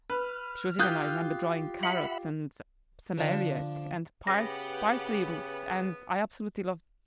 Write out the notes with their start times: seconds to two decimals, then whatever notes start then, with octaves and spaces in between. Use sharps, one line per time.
0.10 B4 F6
0.79 F4 G4 D#6 F#6 G6
1.83 E5 F#5 B5
3.18 D3 F3 D4
4.27 C#3 B3 G4 B4 F#5 A#6